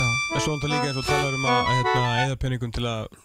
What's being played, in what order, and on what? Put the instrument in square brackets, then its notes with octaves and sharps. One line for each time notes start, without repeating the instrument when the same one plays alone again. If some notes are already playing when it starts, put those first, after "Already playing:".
Already playing: [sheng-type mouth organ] D6
E4 A4
B3 E6
F#4 A4 D6
B3 C#6
B5
F#4 A4 B5
A5
F#5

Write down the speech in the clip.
Já, en svo náttúrulega líka eins og talar um að hérna, eða peningum til að